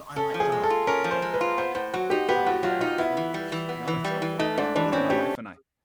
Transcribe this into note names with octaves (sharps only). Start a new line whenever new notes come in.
C#4 A4
F3
G#4
G#3
A4
F4
C#4 A#4
F3
C5
G#3
B4
F4
B3 C5
A2 C5
F#3 F#4
D#4 G4
B3 G4
A2 F#4
F#3 F4
D#4 F4
B3 E4
E3
G3
E3
B3
E3
G3
E3
A3 D#4
G#2 D4
E3 D4
C4 C#4
A3 G4